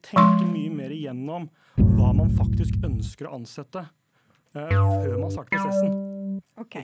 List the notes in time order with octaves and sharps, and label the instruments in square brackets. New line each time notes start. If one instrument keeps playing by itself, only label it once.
[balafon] F3 G#3 C6
[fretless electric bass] G1 C2 F#2 A2
[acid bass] G2
G3